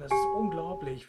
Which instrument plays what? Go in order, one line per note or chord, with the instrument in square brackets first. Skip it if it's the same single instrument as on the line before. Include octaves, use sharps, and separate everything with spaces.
[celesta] G4 G#5